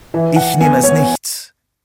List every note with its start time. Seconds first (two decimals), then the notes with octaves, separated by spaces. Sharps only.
0.14 E3 E5
0.36 F#5
0.60 B3 G#5
0.83 C#5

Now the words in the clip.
ich nehme es nicht.